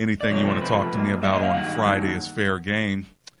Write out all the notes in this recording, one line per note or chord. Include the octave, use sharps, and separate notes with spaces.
D5
C3 F3 A3 C#5
C5
C3 F3 A3 B4
A2 F#3 A#3
A2 F#3 A#3 E5
D#5
F5
G2 D#3 F#3 F#5
G2 D#3 F#3 A#3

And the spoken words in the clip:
Anything you want to talk to me about on Friday is fair game.